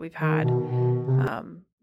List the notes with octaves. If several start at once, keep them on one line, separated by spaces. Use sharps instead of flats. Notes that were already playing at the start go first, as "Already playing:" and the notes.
D#3
B2
B2
C3